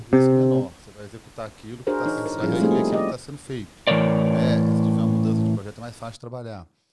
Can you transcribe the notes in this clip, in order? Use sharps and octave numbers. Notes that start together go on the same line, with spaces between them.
C3
D4 F#4 G#4 A#4 C5
E3 D#4 C#5
A#4
F3 G3 C#4 E4 F4 G#4
G3 A3 A#3 C4 D#4 G#4
D5 D#5
A2 E3 G3 A#4 C#5 D5